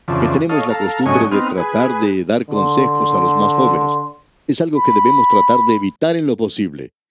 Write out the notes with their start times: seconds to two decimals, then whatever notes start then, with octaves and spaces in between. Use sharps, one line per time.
0.08 F2 C#3 E3 F3 D4
0.49 A4 C#5 D#5 F5
0.70 A4 F5 A#5
1.06 A2 F#3 C#4 D#5 G#5 C#6
1.31 B3 C4 D#4 F6
1.58 G#4 B4
2.49 D3 C6
4.76 B5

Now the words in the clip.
que tenemos la costumbre de tratar de dar consejos a los más jóvenes. Es algo que debemos tratar de evitar en lo posible.